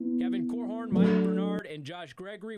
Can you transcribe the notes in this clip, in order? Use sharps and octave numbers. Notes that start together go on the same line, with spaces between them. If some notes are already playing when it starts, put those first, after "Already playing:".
Already playing: B3 E4
F#3 A3 D4 A4